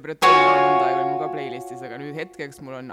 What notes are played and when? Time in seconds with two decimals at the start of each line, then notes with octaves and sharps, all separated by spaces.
0.22 F4 F#4 C#5 G#5